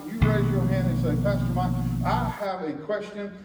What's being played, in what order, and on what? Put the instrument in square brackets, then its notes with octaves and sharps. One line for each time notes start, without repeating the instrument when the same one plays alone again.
[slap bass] A#1 B2 D#3 A3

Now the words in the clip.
and you raise your hand and say, Pastor Mike, I have a question